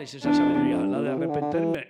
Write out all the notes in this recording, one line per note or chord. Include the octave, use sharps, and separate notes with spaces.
E2 D4
F2
E2
F2
G2
A#2
C3
E3
D3
D3
E3